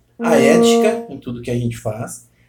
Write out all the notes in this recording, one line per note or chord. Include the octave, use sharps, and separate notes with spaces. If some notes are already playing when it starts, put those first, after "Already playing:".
A#3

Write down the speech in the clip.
a ética em tudo que a gente faz,